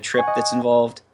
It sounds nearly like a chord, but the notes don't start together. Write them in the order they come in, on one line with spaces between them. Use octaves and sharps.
C#6 G#5 F#5 D#5